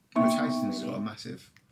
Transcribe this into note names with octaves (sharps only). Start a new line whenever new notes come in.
A#3 B3 D#4 E5 C#6